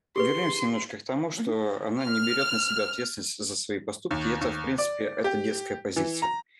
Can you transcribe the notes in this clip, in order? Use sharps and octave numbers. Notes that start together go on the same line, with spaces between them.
G4 G#4 B4 C6
F6
D#2
D#2
D5
G4
E3
A#5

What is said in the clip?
Вернемся немножко к тому, что mm-hmm. она не берет на себя ответственность за свои поступки. И это, в принципе, это детская позиция.